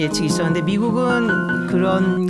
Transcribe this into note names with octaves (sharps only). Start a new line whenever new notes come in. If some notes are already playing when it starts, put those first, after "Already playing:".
Already playing: D#3 F#6
G#3
F3
F3
F3
F3
F3 F6
F3 F#6
B2 F#6
B2
F3